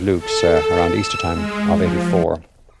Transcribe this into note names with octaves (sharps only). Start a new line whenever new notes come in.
A4
E6
G#3
F3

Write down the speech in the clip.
Luke's uh, around Easter time of 84